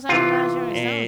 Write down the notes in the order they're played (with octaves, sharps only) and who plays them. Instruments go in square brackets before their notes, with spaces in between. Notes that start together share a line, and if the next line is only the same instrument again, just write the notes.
[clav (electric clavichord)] C3 E3 F4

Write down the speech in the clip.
sabemos nada de Sharon Eh,